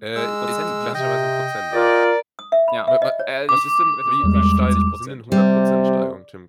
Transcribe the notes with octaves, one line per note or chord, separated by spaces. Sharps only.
G#3 E6
C3 D#5 G5
F4 A#4 D5
D#6
E5
B5
E5
D#5
C#5
D6
E2 G3 G#3
C3 G3